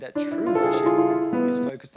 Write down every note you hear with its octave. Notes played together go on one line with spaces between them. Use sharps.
D4
E4
F4
A4
G#4
G#4
F4
F4
E4
B3